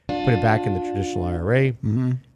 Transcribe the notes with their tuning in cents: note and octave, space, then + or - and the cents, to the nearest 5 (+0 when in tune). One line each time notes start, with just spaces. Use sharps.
D4 +0 F4 +30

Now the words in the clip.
put it back in the traditional IRA." Mm-hmm.